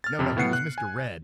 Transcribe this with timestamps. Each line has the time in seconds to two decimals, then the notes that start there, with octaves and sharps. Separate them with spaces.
0.04 F6 A6
0.19 F2 C3
0.37 A2 B3 F#5 C7 C#7
0.53 F#6
0.78 G#5